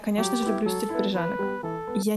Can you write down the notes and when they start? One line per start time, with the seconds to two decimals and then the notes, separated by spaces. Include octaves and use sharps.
0.17 F#3 G4
0.42 B3 E4
0.66 F#3 A4
0.90 B3 E4
1.14 E3 B4
1.39 G3 B3
1.63 E3 A4
1.87 B3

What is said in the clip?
конечно же, люблю стиль парижанок. Я